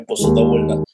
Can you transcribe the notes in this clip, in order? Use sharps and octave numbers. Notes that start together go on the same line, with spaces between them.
D#2 D#3 G#3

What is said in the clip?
после довольно